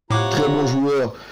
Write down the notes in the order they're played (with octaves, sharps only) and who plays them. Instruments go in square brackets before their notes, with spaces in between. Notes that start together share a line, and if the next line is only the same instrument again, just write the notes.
[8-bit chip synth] A2 D6 [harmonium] C3 F4 A#5 [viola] C#5 F#5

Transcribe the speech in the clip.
très bon joueur,